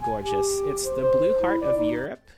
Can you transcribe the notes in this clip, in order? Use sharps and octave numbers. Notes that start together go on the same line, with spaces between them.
G#5
G4
C5
C5
E4
D5
D#4